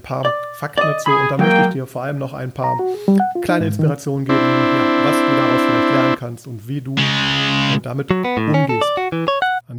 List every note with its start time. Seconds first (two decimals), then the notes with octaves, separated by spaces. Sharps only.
0.25 D5
0.78 D5 D#5
1.06 G#4 B5
1.39 F#3 G#3 A#3 G5
2.64 A#5
2.79 F#4
2.94 G#4
3.08 G3
3.20 F#5
3.35 F4
3.49 D#4
3.60 G#2
3.79 D#3
4.29 C4 D4 E4
6.97 C#3 G#3
8.11 F#3
8.25 B3
8.37 A2
8.54 C#4
8.69 A4
8.81 D5
8.97 F#4
9.12 E3
9.28 C#5
9.42 F#5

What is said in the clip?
paar Fakten dazu. Und da möchte ich dir vor allem noch ein paar kleine Inspirationen geben, ja, was du daraus vielleicht lernen kannst und wie du äh, damit umgehst. An